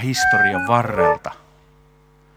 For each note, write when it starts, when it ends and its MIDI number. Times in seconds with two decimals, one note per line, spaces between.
0.15 0.49 78
0.15 0.49 91
0.51 0.64 61
0.51 0.64 80
0.51 0.64 90
0.67 0.76 86
0.83 0.91 72
0.96 1.11 69
0.96 1.11 74
0.96 1.11 82
0.96 1.11 86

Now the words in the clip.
historian varrelta,